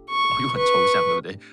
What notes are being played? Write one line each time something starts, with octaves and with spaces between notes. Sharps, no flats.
C#6
B4 C#6